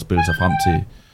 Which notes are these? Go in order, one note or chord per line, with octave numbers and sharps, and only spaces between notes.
G#5
G6
G6
G5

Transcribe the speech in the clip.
spille sig frem til